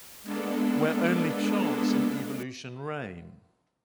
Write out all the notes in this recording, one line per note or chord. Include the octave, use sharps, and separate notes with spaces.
G#3 A#3 B3 D4 A4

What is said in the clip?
where only chance and evolution reign.